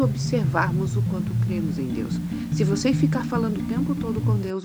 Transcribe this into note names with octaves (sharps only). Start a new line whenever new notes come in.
C3
D#3 A#3
C3
D#3 A#3
A#2
F3 G#3
A#2
F3 G#3
F3
A#3 D4
F3
A#3 D4
D#3
A#3 D4
D#3
A#3 D4
F3
A#3 D4
F3
A#3 D4
A#2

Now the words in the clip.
observarmos o quanto cremos em Deus. Se você ficar falando o tempo todo com Deus,